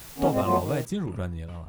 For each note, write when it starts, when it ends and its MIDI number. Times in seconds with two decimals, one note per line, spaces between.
0.18 0.27 51
0.18 0.27 59
0.18 0.27 61
0.31 0.40 46
0.31 0.40 56
0.31 0.40 60
0.44 0.57 53
0.44 0.57 54
0.44 0.57 57
0.44 0.57 59
0.44 0.57 65
0.59 0.80 51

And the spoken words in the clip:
盗版老外金属专辑的了。